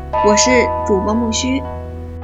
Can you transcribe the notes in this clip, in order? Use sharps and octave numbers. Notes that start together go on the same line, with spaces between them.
D#5 A5 B5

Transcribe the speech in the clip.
我是主播木须，